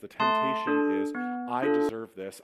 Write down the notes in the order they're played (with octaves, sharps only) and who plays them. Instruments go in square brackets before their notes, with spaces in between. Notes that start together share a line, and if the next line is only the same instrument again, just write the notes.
[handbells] A3 A5 C6
D4 A4
B3
D4 F4 A4